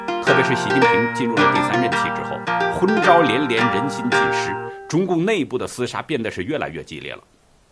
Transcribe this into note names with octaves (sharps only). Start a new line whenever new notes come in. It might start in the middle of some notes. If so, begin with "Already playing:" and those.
Already playing: G3 A#3
F4
C3 F3 A#3 G4
G4
A#2 A#3 A#4
C3 G3 A#3 D4
D4
F4
A#2 G3 A#3 G4
A#2 F3 A#3
G4
G4
F4
D3 F3 A#3 G4
A#2 G3 A#3
A#2 A#3 G4